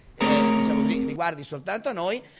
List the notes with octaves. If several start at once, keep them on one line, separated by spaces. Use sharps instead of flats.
A3 C4 G#4 A#4 C#5 A#5